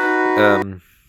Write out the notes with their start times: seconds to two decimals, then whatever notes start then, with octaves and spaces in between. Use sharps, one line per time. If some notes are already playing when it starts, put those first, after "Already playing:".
Already playing: D#4 F#4 B4 F#6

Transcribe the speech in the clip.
Ähm,